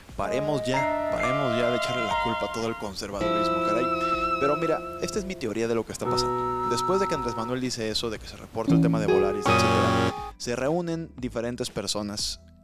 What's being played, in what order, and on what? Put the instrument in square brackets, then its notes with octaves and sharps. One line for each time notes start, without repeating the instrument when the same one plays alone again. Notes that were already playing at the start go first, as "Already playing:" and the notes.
[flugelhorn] G#3 [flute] D#5
[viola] D4 [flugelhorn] E5 [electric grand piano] A#5 C7
[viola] F5 C6 [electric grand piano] D6 C7
[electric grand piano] A#5
[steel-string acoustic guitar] F3 E4 [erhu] E6
[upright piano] B2 [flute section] A#5 E6
[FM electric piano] E3 C#4
[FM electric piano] F#4 [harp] G#4
[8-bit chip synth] F#2 A#2 C#4 [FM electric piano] G5 G#5 [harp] C#6 D#6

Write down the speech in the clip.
Paremos ya, paremos ya de echarle la culpa a todo el conservadurismo, caray. Pero mira, esta es mi teoría de lo que está pasando. Después de que Andrés Manuel dice eso, de que se reporta el tema de Volaris, etc., se reúnen diferentes personas